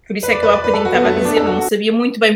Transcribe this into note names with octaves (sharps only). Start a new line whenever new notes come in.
B4
D5
B4
D5
B4
A4
F#4
B3
A3
B3
D4
A4
F#4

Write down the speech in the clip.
Por isso é que eu há bocadinho estava a dizer, eu não sabia muito bem